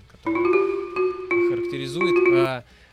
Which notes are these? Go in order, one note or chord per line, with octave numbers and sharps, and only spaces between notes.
E4
F4
F#4
G4
F#4
F4
F4
F#4
F4